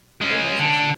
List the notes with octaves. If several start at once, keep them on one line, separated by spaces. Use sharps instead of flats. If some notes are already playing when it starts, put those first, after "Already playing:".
G#3 C#4
D3